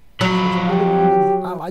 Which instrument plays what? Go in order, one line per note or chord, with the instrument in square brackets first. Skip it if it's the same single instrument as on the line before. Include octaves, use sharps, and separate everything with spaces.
[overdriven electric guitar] F2 B5 [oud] F#3
[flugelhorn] G4